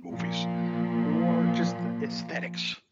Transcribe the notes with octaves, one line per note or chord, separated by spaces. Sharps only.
A#2 F3